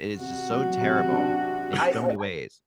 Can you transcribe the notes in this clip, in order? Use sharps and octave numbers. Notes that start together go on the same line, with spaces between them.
C3 F#4
F#3
C3
D4